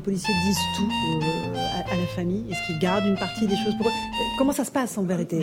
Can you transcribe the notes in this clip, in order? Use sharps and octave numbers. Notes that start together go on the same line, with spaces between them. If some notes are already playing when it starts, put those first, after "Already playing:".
Already playing: D3
D3
A5
F2
F3 A#5
A#3
A#5
C3
F3 A5
A#2
G5
A#1
A2 C5
E3
A#1
A3 F5
A2
E5
A2
C3 F5
A3
G5
A3
F2 A5
G1
A#5
G1